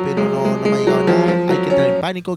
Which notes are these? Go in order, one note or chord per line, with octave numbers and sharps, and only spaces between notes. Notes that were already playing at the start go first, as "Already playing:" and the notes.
Already playing: F3 F#3
G#3
G#3
G#3
F#3
F3
F3
F#3
C#4